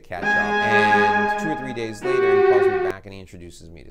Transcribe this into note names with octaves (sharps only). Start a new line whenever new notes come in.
G#3 G#5
F#4 G4